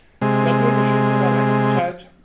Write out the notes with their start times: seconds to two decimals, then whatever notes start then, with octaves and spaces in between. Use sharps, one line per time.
0.22 C3 G#3